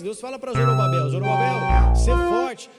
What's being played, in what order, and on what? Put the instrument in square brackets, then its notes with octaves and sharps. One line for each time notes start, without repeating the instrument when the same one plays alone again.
[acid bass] C3 [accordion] E6
[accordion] F#3 G5
[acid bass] A#1
[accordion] F4